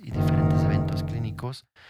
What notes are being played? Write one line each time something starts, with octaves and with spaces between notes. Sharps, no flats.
F#1 D#3